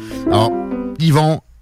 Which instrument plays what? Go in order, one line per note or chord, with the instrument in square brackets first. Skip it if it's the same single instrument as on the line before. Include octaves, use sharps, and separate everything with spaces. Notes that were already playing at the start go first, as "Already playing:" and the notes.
Already playing: [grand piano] A2
C4
[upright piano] E4
[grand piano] C4 [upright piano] F4
[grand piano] G3
B3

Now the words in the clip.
Alors, ils vont